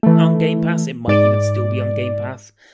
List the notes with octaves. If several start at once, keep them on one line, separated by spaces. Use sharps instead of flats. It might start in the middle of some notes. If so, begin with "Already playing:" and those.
E3 A3
G#2 D5